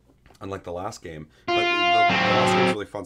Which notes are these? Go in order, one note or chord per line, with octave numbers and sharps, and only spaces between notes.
F4
F#3 C4